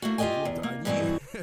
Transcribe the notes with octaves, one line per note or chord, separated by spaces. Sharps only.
A3 A#3 F#4
F4 G4 B4 D#5 G5 G#5
E2
A#3
G2 B2 E3 G#3 C4 F#4